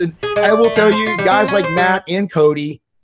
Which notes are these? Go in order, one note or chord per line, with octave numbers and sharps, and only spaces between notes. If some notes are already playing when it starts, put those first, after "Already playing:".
G#4
G#3
D5
A3
F3
C5
F4
G3
C4
C#4
C5
G3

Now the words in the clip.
And I will tell you, guys like Matt and Cody,